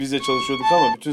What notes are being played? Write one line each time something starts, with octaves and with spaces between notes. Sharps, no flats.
C#6
A5